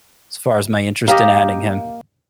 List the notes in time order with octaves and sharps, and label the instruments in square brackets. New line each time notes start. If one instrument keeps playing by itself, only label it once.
[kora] A#3 G4 D#5 [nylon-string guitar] F5